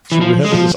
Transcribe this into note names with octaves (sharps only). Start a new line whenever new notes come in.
E3
F3
G#3
F3